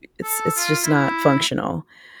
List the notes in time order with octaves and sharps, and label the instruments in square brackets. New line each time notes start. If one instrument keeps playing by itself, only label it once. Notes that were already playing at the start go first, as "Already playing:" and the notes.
[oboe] A4
F4
E4